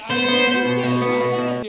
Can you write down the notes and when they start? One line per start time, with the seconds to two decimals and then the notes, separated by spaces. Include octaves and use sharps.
0.10 B3 C5
0.28 B3
0.47 B3
0.65 B2
0.84 B2
1.02 B3
1.20 B2
1.38 B2